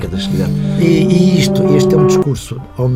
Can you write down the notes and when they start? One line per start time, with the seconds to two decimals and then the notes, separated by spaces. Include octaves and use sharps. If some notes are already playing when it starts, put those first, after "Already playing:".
0.14 G3
0.30 D3
0.47 D3
0.64 G3
0.81 F#4
0.97 G3
1.15 G3
1.31 G3
1.48 G3
1.65 F#4
1.81 D3
1.98 F#4